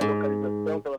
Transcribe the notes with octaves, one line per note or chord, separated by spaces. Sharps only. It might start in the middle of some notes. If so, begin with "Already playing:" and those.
G#2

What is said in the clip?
localização, pela